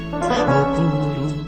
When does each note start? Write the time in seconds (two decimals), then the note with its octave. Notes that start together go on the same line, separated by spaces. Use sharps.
0.13 D4
0.22 F4
0.30 B3
0.39 D4
0.48 C#4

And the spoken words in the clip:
সপন